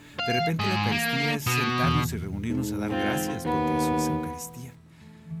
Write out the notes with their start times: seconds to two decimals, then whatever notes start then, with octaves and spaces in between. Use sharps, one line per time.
0.20 F5
0.59 G#2 G#4
0.92 A#3
1.47 B2
2.49 G#2
2.89 C4 F4
3.45 D#2 B3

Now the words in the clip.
De repente la Eucaristía es sentarnos y reunirnos a dar gracias porque eso es Eucaristía.